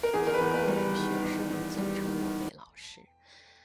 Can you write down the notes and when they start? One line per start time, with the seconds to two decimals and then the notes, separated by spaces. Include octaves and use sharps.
0.03 A#4
0.13 E2 G#4
0.27 A#4
0.34 B4
0.40 E2
0.54 B4
0.68 G3
0.75 B4
0.95 D#3
1.23 E2
1.50 E2
1.78 G3
2.04 D#3